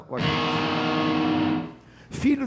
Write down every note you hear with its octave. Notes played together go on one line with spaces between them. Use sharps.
E2 D#3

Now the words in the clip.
com a gente. Filho